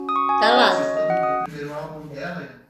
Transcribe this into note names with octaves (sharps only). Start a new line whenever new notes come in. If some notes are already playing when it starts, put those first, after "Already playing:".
Already playing: C#4 F#4
D#6
C#6
G#5
D#5
C#4 F#4 C#5
D#5
D#5
F#5
D#6